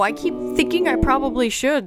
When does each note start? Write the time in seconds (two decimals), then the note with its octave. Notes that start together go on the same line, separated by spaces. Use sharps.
0.08 D3
0.23 B2
0.80 A2
1.02 G#2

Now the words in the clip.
I keep thinking I probably should.